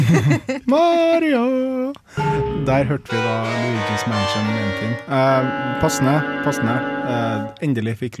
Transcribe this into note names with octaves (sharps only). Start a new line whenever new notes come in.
D3 F3 G#3 G#4 A5
C2
A1 B2 D3
D#1 C#2
F#4 G4 A#4 B4
E3 G#3 A#3
D#3 F#3 B3 D#4 A#4 A5
D#3 G3 D5 F#5 A5 C6
D#3 C#4 D4 A#4
G1 D3 C#4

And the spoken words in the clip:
Mario! Der hørte vi da Luigi's Mansion main theme. Eh, passende, passende. Eh, endelig fikk